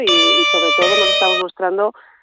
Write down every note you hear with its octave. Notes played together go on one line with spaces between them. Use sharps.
D5
D#5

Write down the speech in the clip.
Y, y sobre todo no les estamos mostrando